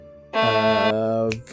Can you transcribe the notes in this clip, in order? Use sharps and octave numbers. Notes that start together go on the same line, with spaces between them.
A3